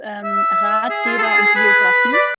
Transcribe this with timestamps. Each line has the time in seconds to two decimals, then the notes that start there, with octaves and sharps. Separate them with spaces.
0.24 E5
0.90 G#4
1.07 F4
1.18 A4
1.22 G#4
1.38 G#4
1.56 B4
2.13 D5